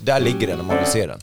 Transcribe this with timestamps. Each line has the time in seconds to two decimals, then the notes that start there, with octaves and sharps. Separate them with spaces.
0.19 F#3 C#4 G4
0.53 F#4
0.70 D3 C4 C#4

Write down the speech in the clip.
Där ligger den om man vill se den.